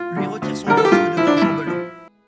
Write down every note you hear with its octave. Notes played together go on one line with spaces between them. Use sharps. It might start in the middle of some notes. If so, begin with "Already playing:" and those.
Already playing: F4
D3 G3
D2
D3 G3 A#4
A4
G4
G2 F4
F3 E4
D4
E4
G2
F3